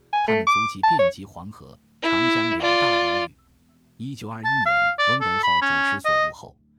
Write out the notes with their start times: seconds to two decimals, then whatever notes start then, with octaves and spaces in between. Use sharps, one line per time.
0.13 G#5
0.28 A3
0.47 D6
0.83 A5
0.99 C#5
2.02 E4
2.60 F4 D5
4.45 A5
4.66 F5
4.99 D5
5.21 A4
5.43 B5
5.62 C#4
6.05 D#5